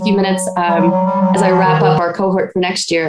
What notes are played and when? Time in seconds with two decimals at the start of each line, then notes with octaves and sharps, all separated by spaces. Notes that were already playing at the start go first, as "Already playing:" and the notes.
Already playing: F#3
0.68 G3
0.77 F#3
0.92 F#3
1.06 G3
1.21 F#3
1.35 F3
1.50 F3
1.65 D#3
1.79 D#3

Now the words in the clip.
few minutes um, as I wrap up our cohort for next year.